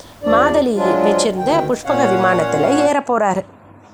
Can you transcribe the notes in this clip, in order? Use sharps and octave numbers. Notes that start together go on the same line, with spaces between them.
E2 F3 D4 D5
F3 F#3 G#3 D4 F4
D2 D#3 G5
A#2 C#4 C#5 F5 F#5